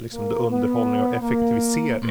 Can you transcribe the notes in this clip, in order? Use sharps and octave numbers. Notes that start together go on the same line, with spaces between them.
A#3
B3
A#3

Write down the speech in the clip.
liksom underhållning och effektivisering?